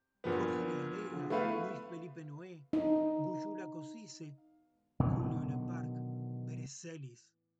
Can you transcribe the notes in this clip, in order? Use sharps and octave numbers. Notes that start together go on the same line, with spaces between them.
G2 A#2 F3 B3
D3 F3
A3 B3 E4 B4 F5
D#4
B2 D3 D#3 F#3